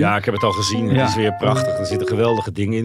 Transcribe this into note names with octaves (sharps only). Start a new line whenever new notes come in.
C6
B3
A5
F5
C3
D#5
F#4
A5